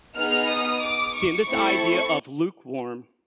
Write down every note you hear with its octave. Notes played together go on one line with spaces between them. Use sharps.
B3 D#4 G#4 F6
D#6
D6
C#6
A3 C4 E4 A4